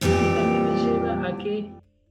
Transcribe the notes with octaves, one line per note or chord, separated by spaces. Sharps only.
F2 A#2 E3 G3 G4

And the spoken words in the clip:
y también me lleva a que